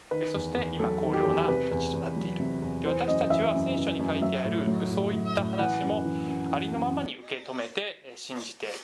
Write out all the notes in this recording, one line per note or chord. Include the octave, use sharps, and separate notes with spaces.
D#3 B4
E2
E2
F#3 A4
D#3
G4
E2
C3 B4
E2
E2
F#3
C3
E2
E3 C5
F#2 D#5
E3 E5
F#2
E3
F#2
F#3 E5
A2
F#3
A2
F#3
A2
E3 F#5
F#2
E3
F#2
E3
F#2